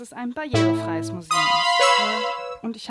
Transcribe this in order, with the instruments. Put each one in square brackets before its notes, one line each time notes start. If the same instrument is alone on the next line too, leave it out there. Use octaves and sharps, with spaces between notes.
[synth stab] A2 E4
[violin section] F5 B5 C6 [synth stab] D#6
[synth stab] B4 C#5 E6